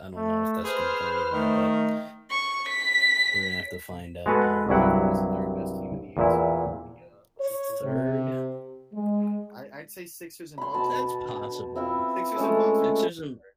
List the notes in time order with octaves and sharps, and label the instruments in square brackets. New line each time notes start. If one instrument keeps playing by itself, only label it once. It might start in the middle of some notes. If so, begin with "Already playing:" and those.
[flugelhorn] A3
[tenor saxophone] G#4 [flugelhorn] B4 [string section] C5 F6
[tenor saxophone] D#3 [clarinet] A3
[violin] C#6
B6
[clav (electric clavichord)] G#3 B3 F#4 A4 B4
C2 G2 F#3 E4 F#5
E2 A#2 E4
[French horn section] C#5
C3
G#3
[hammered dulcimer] B5 C6
B2 A5
C4 E4 F4 E5
G#3 A3 C#4 A4